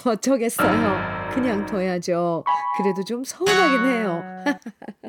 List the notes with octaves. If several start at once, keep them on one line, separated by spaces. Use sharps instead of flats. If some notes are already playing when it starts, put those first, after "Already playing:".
G#1 F#2 D#4 D5 E6 F6
G#5 B5 C#6
F#3 C#5 F#5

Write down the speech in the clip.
어쩌겠어요. 그냥 둬야죠. 그래도 좀 서운하긴 해요.